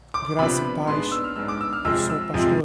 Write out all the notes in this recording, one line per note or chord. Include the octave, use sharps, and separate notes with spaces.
D6
C3 F3 B3 D4 B5
G#2 G#3 B3 D4 C6
E6
F6
G#2 G#3 B3 D4 E6
D6
E6
F6
F2 C3 F3 G#3 E6
E6
F2 C3 F3 G#3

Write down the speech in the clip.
graça e paz. Eu sou o pastor